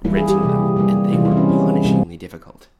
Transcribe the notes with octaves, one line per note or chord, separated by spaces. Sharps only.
E3 G3 A#3 E4
G#4
G4
C3 E3 A#3
E3 G3 A#3
C3 E3 G#3 F4
E4
C4
C#4
E3 A#3
C3 G3 A#3 C4